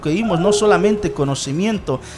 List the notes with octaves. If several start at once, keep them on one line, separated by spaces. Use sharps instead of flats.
F5
E5
F#5
F5
G#4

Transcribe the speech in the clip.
que vimos, no solamente conocimiento.